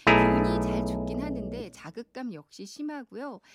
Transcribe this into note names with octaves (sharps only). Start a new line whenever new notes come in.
B1 A3 E4 G#4 A#5